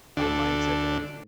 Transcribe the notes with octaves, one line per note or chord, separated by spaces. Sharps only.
D2 D4 A4